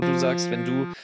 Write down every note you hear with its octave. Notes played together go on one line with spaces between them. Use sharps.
F3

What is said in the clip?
du sagst, wenn du,